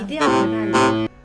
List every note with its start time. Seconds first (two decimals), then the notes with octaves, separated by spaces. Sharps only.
0.21 D3
0.27 A2 C3
0.74 A2 C3